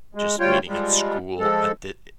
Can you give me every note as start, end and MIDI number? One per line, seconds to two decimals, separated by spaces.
0.15 0.36 56
0.40 0.59 38
0.40 0.59 55
0.40 0.59 65
0.40 0.59 73
0.40 0.59 79
0.67 1.18 53
0.67 1.18 55
0.67 1.18 56
1.39 1.72 53
1.39 1.72 56
1.39 1.72 69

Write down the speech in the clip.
just meeting at school at the